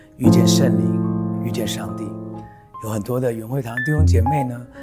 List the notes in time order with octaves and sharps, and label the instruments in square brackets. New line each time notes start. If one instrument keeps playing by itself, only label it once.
[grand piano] A2 F3
[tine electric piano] A6
F2
G#5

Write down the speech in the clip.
遇见圣灵，遇见上帝。有很多的原会堂弟兄姐妹呢，